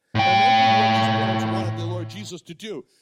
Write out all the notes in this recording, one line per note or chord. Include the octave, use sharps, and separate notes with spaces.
A2 G5